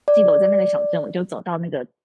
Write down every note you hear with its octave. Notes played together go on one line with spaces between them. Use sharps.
D5